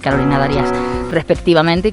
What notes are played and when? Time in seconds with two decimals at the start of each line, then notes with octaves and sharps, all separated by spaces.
0.05 B2 F#3 C#4
0.55 B2 F#3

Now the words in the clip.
Carolina Darias, respectivamente,